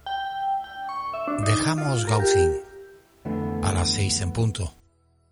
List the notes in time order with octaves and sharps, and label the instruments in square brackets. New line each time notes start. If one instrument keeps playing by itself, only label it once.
[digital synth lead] G5
G5
C#6
E5
D4
D#4
F4
A#4
G4
[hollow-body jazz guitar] F2 D3 E3 A3 B3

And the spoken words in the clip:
Dejamos Gaucín. A las seis en punto.